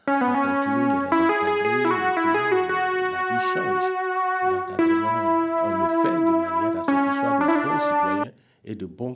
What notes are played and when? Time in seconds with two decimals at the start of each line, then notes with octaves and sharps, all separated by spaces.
0.07 C#4
0.21 B3
0.35 C#4
1.12 E4
1.29 G#4
1.47 G#4
1.65 G#4
1.85 E4
1.91 F#4
2.17 E4
2.34 G#4
2.52 F#4
2.69 F#4
4.79 E4
6.88 C#4
7.41 D4
7.48 E4
7.55 D4